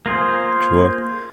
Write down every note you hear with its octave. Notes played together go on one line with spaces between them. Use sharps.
A#3 F4 G#4 C5